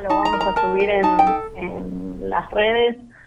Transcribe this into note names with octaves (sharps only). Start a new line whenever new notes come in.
D#4 A5
A#5
A#4
A#5
A#4 A5
G4
D#4 A5
G5
A4